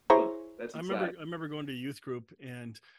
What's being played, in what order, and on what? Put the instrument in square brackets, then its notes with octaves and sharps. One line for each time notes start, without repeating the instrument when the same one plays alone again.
[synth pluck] E4 G#4 C5 C#5 A#5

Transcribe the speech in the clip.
ugh, that's. I remember I remember going to a youth group and